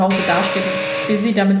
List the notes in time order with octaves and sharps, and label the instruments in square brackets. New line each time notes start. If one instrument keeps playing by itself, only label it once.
[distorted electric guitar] D3 D#3 [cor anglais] C#5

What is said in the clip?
Hause dastehen und busy damit